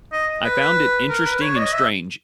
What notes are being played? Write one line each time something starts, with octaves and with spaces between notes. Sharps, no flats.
D#5
B4
B4
A#4
B4
C#5
D#5
E5